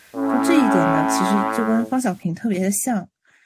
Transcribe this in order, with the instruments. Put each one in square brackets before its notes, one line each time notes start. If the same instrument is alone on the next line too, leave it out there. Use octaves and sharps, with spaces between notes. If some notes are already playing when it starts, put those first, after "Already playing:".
[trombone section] A2 [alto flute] C#4